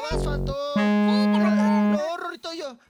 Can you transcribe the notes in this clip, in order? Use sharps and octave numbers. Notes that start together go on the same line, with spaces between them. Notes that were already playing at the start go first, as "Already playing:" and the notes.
F#1
G#3